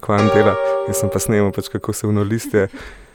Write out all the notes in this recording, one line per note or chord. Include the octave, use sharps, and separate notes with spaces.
G4 A#4 C#5